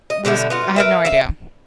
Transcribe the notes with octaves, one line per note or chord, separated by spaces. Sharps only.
D#5
B2 D3 G3 E4
B3 F4 F#4
A#4 B4 E5
E5 F5